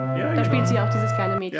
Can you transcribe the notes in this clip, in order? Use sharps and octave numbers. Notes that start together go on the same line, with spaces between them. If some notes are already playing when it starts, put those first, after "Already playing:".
Already playing: C3 E5
A#2
E5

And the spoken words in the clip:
Ja, da genau. spielt sie auch dieses kleine Mädchen.